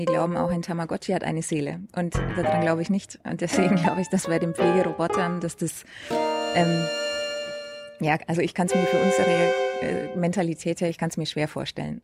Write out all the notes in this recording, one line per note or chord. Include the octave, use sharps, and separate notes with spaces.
C5
F1 G2 C#5 C#6
G#2
A2 G#4 D#5 G5
C#4 D#4 F5
A5
C#5
A#3 G4 C5 D5 G5 G#5
G#4 D6
A#3 D#4 D5 F5 F6
G4 C5 F#5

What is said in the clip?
Die glauben auch, ein Tamagotchi hat eine Seele. Und daran glaube ich nicht. Und deswegen glaube ich, dass bei den Pflegerobotern, dass das ähm, ja, also ich kann es mir für unsere Mentalität her, ich kann es mir schwer vorstellen.